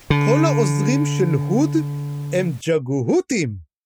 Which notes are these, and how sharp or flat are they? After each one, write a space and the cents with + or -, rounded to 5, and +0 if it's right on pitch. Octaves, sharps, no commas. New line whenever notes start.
D3 -35